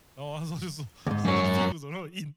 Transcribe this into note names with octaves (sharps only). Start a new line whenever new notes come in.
D#2 G#2
F#2 C#5